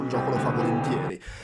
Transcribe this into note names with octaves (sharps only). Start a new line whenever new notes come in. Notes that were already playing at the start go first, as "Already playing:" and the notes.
Already playing: B1 B2
C2 C3
D2 D3
E2 E3
E2 E3